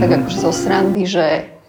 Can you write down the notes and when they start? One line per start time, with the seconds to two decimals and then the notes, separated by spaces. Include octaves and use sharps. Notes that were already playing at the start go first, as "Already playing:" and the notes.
Already playing: C2 F4
0.12 A#2 F4
0.36 C#3 G4
0.54 F4
0.62 C#3
0.71 F4